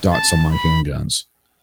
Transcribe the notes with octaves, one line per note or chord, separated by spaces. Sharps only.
A5
B5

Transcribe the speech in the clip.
dots on my handguns,